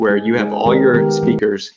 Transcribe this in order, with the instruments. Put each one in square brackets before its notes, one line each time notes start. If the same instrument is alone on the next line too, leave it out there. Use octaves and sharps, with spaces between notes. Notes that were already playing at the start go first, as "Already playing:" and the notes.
[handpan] G#3 D#4 G#4
G#3 D#4 G#4
D#3 G#3 B3 G4 A#4
D#3 G#3 B3 G4 A#4
E3 G#3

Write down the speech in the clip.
where you have all your speakers